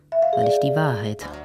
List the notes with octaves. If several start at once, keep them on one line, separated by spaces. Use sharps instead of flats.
E5
F5
G#4
D5